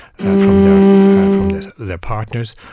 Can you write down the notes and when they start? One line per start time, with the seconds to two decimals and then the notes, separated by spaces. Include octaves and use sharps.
0.24 G3